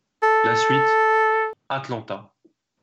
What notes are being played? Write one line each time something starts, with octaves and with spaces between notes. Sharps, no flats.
A4